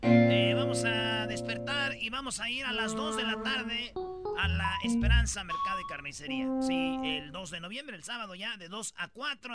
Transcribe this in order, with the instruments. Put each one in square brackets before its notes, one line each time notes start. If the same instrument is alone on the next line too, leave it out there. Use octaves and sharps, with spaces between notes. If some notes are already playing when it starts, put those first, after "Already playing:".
[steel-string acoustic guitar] A#2 C4 F4
[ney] A3
[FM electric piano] F#4
G#4
E2
B5
A#3
B1
[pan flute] C#6
[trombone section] C4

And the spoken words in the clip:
Eh, vamos a despertar y vamos a ir a las 2 de la tarde a la Esperanza Mercado y Carnicería. Sí, el 2 de noviembre, el sábado ya, de 2 a 4.